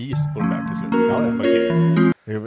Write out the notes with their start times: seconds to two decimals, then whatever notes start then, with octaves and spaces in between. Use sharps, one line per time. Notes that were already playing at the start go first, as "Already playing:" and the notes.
0.13 D3
0.40 F3 A3 C#4
0.66 F3
0.92 A#3 C#4 F#4 A#4
1.17 A#3
1.43 C#4 F4 A#4 C#5
1.70 E3
1.96 G#3 C4 F4